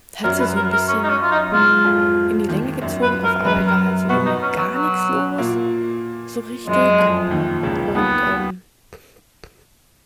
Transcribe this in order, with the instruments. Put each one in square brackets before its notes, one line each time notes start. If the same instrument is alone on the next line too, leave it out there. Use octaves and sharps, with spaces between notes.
[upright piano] F#2 F#3 [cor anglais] A#4
[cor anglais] B4
A#4
A#4
C#4
D#4
C#4
F4
D#4
[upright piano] G#2 G#3 [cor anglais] F4
[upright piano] F2 F3
D#2 D#3
F#2 F#3
[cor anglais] B4
A#4
[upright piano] F#2 F#3 [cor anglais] B4
[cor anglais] A#4
[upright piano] B2 B3 [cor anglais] F#4
[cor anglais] D#4
C#4
F#3
F#3
[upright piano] A#2 A#3
[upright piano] F#2 F#3 [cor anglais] G#3
[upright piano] F2 F3
D#2 D#3
C#2 C#3
[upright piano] D#2 D#3 [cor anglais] B3